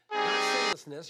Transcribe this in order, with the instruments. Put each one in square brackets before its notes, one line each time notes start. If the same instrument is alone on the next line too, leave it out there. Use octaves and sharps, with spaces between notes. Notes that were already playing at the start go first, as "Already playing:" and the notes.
[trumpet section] G3 C4 D#4 G#4